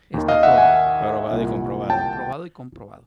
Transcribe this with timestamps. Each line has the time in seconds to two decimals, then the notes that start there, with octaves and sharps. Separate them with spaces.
0.14 D#2 D#3
0.28 D#5 F5
0.43 E5 F#5
0.58 F#5 G#5
1.31 C2 A#2
1.90 G5 A5